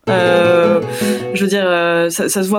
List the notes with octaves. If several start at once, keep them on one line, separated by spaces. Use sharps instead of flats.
B2 A4
A4
G#3 B3 G#4
B2 F#4
G#3 B3 A4
B2 G#4
G#3 B3 F#4
B2 F#4